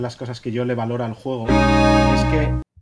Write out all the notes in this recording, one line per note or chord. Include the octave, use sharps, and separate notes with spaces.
B1 G#3 C#4 D#4 G4 C#5 G#5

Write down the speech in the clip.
las cosas que yo le valoro al juego, es que